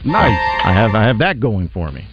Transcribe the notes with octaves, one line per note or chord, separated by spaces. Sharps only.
C5 A5 A#5 C6 D6